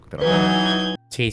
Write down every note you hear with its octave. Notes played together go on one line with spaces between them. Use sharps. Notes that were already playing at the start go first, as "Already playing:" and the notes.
E3 F#3 D#4 B4 G6 G#6